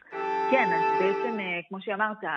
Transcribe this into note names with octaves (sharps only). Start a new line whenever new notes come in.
F#2 E3 G4 A4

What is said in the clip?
כן, אז בעצם, אה, כמו שאמרת,